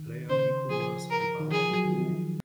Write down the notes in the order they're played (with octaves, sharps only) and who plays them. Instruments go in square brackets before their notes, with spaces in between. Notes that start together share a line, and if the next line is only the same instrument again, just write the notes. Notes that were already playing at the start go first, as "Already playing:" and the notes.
Already playing: [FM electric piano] D#3
[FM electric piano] C#3 [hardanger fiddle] C5
[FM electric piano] F3 [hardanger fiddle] G#4
[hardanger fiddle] A#4
[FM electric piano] D#3
[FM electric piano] F3 [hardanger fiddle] G#4
[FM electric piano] F#3
D#3
F3
D#3